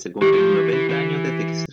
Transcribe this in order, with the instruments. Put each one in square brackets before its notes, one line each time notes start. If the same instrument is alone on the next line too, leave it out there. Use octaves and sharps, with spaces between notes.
[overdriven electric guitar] E3 [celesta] G4
[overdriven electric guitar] E3
F3
E3
E3
E3